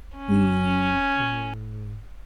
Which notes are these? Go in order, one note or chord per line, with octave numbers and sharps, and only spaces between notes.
C#4